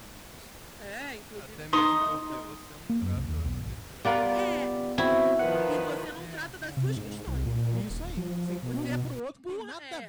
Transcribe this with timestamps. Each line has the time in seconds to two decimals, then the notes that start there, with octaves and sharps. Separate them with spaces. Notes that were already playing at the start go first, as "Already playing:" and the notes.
1.73 D#4 C6 D#6
2.89 A#3
3.02 F#2
3.15 C2
3.28 D#2
3.45 B1
3.58 G#1
4.05 B3 F4 G4 A#4 D5
4.98 C4 E4 F#4
5.39 D#3 F3 B4 F#5
6.77 C3
6.96 G#2
7.27 C2
7.46 A#2
7.90 D#1
8.17 F3
8.63 B2